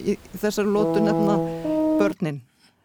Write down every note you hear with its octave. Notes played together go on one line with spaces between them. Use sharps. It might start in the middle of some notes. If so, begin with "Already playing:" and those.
E3
D#4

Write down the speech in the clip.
þessari lótu nefna börnin